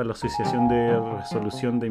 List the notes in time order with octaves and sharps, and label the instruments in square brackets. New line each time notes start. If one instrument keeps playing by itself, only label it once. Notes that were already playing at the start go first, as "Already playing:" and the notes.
[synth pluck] C#2 [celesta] A#5
[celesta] G#5
[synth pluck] C3 D#3 G3 [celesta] G5
[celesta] F5 G#5
[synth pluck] C#2
C3 D#3 G3
C3
F3 G#3
C3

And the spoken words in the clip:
a la Asociación de Resolución de